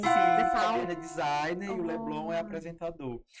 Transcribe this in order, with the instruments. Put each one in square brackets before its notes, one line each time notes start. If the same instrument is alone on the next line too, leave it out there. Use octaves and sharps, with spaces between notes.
[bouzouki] E4 F4 F#5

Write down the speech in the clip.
Sim, sim. Dessa Fabiana é designer oh. e o Leblon é apresentador.